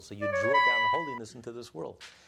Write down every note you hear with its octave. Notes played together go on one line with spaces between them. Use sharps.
D5
C#5
C#5
B5